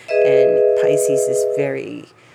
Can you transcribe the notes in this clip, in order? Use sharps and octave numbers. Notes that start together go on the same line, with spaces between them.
G#4 B4 D#5 E5